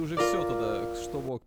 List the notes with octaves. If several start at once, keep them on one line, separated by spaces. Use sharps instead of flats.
F4 A#4 D5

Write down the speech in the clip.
уже все туда, что мог,